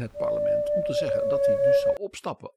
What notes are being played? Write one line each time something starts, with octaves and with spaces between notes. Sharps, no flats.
D5
D5
C#5